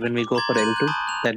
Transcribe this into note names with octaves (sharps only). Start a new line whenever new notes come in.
D6
A#5 C6 D6 G#6 A6
A#5 C6 F#6 G6 D#7 F#7
F#6 G6
G#5 A5 B5 C#6 D#6
F#6 F7